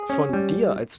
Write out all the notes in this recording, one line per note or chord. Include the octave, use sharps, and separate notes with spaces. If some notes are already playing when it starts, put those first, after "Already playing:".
Already playing: G#4
C#4
G3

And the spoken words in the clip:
von dir als